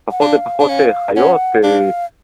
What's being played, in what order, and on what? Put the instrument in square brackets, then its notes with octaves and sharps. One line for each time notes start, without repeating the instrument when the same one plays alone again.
[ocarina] F#5
[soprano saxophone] D4 [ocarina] F5
[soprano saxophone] D4
[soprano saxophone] C#4 [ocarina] F5
[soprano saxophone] C#4 [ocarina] F#5
[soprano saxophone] D4 [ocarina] F5